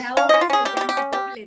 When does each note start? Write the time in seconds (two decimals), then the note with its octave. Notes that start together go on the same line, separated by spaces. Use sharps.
0.17 C#4 F5
0.29 C#4 D#5
0.41 F4
0.50 C#4 G#4
0.65 G3 G4
0.77 G4
0.81 G3
0.89 G4
0.97 C#4
1.13 G3 G4